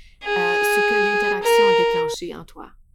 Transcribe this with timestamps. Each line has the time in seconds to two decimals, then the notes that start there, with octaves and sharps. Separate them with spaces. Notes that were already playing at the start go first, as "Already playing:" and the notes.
0.24 G#4
1.43 A#4